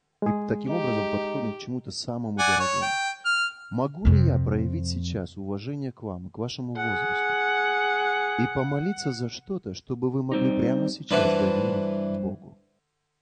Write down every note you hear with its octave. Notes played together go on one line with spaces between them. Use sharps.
G#3 G#4
D#4 G4
D5 F#5 G#5
C#5
G5
F6
F2 C3
G#4 F#5
G3 C4 D#4
G2 E3 D4 B4 C5 F#5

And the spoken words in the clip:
и таким образом подходим к чему-то самому дорогому. Могу ли я проявить сейчас уважение к вам, к вашему возрасту, и помолиться за что-то, чтобы вы могли прямо сейчас доверить Богу?